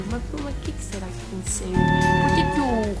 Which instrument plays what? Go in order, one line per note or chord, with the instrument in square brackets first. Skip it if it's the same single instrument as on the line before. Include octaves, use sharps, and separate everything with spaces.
[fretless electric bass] D#1 [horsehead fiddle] F#3 A5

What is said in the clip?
Mas por mas que, que será que aconteceu? Por que, que o